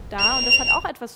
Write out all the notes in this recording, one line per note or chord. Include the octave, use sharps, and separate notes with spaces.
F7